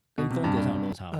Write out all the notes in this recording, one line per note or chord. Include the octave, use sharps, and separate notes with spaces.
B2
C3
G2
G2